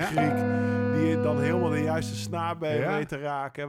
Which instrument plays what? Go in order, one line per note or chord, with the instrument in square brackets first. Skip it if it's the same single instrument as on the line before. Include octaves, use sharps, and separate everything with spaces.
[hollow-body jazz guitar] G#2 F5 [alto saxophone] B3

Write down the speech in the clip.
Griek, die dan helemaal de juiste snaar bij weet te raken.